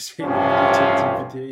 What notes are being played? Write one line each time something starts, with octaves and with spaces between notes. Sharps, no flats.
A1 G2 C3 F3 C#4